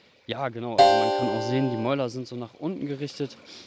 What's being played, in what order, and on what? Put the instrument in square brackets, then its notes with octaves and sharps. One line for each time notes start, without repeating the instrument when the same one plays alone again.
[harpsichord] D4 G4 C5 [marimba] F5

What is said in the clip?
Ja, genau. Also man kann auch sehen, die Mäuler sind so nach unten gerichtet.